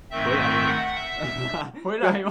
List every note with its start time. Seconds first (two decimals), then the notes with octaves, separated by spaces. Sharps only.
0.11 G#2 D#3 A3 C4 E5
0.39 E5
0.67 F#5
0.95 E5